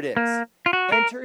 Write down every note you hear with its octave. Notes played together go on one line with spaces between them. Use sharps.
A#3
F4
F#4
A#4